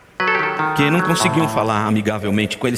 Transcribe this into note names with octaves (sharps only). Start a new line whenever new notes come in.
F#3 B4
A4
G4
D#3 A4
D#3
A3
F#3
A2
A2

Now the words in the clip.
Que não conseguiam falar amigavelmente com ele.